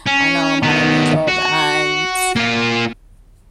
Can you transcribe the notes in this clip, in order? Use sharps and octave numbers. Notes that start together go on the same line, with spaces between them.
C#4
D#3 B3
F#4
A#3 F4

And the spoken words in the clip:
and now I'm at a new job and